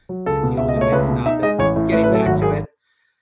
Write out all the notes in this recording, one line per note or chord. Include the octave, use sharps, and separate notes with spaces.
F#3
C#2 A4
B2
C#2 E5
D#5
A3
C#5
C#2 B4
B2
D#4 E5
G#3 D#5
A1 C#5
A2
A3 B4
B4
F#3 A4
G#1 F#4
G#4